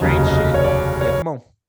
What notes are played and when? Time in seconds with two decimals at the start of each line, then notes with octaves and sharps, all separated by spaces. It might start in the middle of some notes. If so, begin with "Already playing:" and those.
Already playing: F1 D#2 C#3 F#3 D#5
0.26 D#5
0.54 C#5
0.64 D5
1.01 C#5